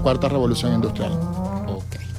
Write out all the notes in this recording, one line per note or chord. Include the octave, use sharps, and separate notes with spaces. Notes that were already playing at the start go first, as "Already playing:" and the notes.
Already playing: F3
F3
E3
D#3
E3
F3
G#3
F#3
E3
F3
F#3
G3
G#3